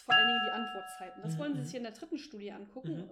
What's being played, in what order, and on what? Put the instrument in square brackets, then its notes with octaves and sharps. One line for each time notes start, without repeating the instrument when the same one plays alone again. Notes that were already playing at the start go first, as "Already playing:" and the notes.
[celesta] F#5 E6 G#6 F7